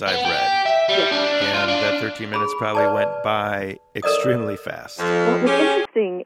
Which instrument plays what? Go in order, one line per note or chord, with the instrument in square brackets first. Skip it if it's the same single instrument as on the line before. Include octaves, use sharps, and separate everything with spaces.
[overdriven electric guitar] B3
G4
E5
G3
D4
D4
F4
D4
[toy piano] G#4 B5
B4 D5 A5
A4 A#4 D5 D#5 D#6
[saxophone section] F2
[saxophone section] C#4 G4 [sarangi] G#4